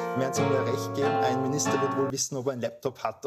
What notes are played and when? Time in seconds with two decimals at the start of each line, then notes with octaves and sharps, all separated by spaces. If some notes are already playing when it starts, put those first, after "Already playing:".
Already playing: F3 A#3 F4 A#4
0.36 A2 F#3 A#3 C#4
1.02 A3 C4 F4
1.65 C3 F#3 A3 C#4 A4